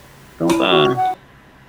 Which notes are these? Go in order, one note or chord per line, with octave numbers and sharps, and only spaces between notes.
E4
F#4
F#5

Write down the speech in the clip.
Então tá.